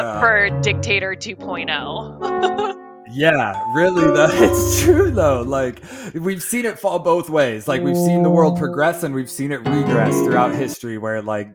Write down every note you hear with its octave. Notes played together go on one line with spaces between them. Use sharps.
D#2
C#3
G2
G#1 C#2 G2 D#3 C#4
D2
A3 C4 F#4
A5
D4 F4 F#4 C#5 D5
D2 G2 F4 C6
F3
D2 G2 C3 G#4 F#5
D3 G3 C4 D#4 A#4 C5
C#4 E4 F4 G#4
B2 E3 F#3 D#4 E4
D4